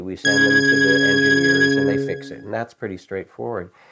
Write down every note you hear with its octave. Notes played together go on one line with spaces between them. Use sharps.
C#3 G#6